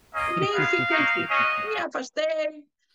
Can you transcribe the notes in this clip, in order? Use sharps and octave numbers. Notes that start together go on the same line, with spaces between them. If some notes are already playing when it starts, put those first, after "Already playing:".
A#3 C#4 F4 D#5
G#3 B3 F4 F5
A#3 D#4 F#4
G#3 C#4 F#4 D#5